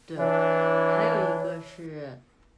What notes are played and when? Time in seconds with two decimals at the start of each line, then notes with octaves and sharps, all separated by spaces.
0.18 E3 D4 C#5